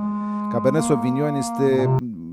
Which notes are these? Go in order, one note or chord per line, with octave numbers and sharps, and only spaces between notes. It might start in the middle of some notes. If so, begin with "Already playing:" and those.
Already playing: G#3
A#3
C3
A#2
C3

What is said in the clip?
Cabernet Sauvignon este